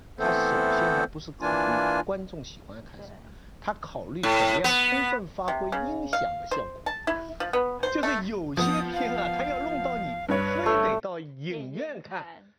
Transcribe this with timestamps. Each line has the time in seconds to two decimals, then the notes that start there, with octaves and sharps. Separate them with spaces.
0.19 E3 A3 B3 C4 A4 C5
1.41 E3 A#3 D4 F4 G#5
4.23 A2
4.64 B3
5.48 C3
5.72 C#3
6.13 F5
6.51 C5
6.86 A5
7.07 E4
7.40 F3
7.53 B3
7.83 C5
8.03 A3
8.57 F3 B3 D#6
8.94 F5
10.29 G2 B4 C#5
10.66 A3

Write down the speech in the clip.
它首先还不是考虑观众喜欢看什么，他考虑怎么样充分发挥音响的效果。就是有些片啊，他要弄到你非得到影院看。